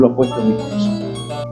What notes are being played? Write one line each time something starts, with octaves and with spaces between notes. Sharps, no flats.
C#5
D2
C#4
G#3
E4
C2
C#6
D3